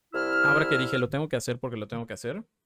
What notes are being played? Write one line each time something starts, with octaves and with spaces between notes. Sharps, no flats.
C2 E4 E6 F6